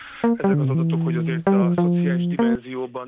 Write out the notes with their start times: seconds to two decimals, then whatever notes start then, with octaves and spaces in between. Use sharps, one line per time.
0.24 A#3
0.44 G3
0.54 D3
0.64 C3
0.75 E3
1.47 G3
1.62 F3
1.78 F3
2.39 A#3